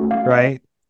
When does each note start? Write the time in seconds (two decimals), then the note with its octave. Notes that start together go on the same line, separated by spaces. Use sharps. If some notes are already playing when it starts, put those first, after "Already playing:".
Already playing: A3 C#4 F#4 A4
0.11 F5
0.31 D#5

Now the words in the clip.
right?